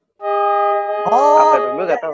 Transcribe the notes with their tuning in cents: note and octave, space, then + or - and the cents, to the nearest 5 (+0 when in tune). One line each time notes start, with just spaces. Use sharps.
G#4 -45 D#5 +0
G#4 +0 D#5 +0